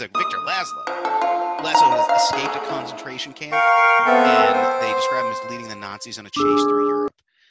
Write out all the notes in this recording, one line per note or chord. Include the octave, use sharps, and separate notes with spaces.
D#6
F3
A4
F4
D#4
A#5
D#5
F5
G#4
A3
E4
A#4 F5 G5 C#6
B3 C4 A4 E5
C5
D4 G#4 D6 E6